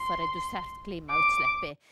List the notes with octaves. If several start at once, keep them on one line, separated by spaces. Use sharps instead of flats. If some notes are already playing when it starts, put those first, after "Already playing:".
Already playing: C6
D6